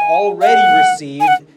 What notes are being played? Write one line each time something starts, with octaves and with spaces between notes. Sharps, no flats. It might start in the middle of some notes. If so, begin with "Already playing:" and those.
Already playing: G#5
F5
F#5
G#5
F#5